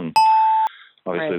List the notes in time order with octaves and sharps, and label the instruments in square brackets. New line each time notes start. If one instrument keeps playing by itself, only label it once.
[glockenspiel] A5